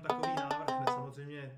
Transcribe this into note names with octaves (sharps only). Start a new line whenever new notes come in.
B3
C4
C#4
D4
C4
B3